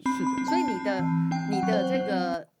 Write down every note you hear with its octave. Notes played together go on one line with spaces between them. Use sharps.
C4 B5
B5
C4
A5
C4
E3
C4 G5
F#5
F#3
C5
C4